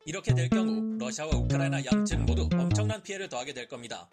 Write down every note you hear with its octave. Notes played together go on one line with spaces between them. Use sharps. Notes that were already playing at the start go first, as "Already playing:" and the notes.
B2
A3
A#1
C#3
G#3
A1
D#2
F3
G#2